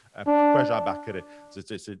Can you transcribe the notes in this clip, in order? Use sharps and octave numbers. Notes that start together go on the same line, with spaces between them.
D4